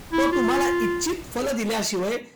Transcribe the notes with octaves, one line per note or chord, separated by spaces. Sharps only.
E4
F4